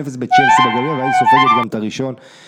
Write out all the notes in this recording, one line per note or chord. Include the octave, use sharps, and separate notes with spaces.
F#5
G5
A5
C6
G5
F#5
A5
C6
D6